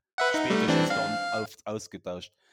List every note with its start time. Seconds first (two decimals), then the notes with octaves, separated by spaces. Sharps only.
0.18 B4 E5 F#5
0.34 D#4
0.50 G3 A3
0.68 E3 C4 D4
0.90 F5